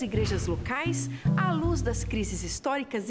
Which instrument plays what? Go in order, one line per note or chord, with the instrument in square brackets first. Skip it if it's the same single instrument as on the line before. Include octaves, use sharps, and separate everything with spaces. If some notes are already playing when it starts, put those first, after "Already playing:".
[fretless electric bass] D1 G1 F2 A#2
B2 C#4
C#3 E3 G3
A#1 G2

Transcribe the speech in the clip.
igrejas locais à luz das crises históricas